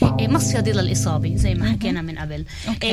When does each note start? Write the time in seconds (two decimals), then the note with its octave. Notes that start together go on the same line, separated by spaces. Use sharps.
0.02 G#2 C3 B3